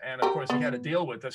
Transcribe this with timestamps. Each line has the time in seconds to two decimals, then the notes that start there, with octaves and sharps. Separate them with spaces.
0.22 G4 A#4
0.50 B3